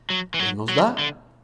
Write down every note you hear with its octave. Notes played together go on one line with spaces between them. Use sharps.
F#3
E3
F#3
F#3
D3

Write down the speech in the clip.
Él nos da,